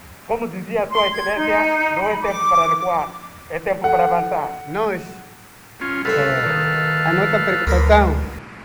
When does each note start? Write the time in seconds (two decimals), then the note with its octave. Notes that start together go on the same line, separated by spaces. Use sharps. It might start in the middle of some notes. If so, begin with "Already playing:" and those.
0.91 C6
1.12 G#6
1.36 D#4
2.01 B5
2.23 D6
3.83 A4 F#5
5.81 C#4 F4
6.05 C2 A2 A4 B4 E5 F5
6.46 D#3
7.67 D2 A#3 A#4 B4